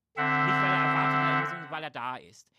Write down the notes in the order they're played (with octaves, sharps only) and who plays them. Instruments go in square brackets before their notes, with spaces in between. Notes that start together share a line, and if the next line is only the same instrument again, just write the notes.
[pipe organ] D3 C4 E5 F#5